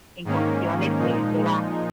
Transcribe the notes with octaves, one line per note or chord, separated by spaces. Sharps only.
G#2 D#3 A#3 C#4
A#2 F3 G#3 D#4